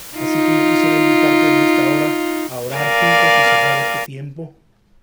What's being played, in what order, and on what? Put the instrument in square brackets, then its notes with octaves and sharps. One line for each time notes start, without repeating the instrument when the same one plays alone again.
[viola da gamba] D#4 F4
[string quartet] A#4 D5 F5 G#5